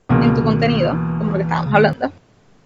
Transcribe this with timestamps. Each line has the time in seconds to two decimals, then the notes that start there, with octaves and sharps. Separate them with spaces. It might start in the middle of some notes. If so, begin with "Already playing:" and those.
0.09 C#2 B2 E3 A#3
0.20 D#3
0.31 C#3
0.43 D#3
0.92 E3
1.66 C#3
1.74 D#3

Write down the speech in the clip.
en tu contenido, como lo que estábamos hablando.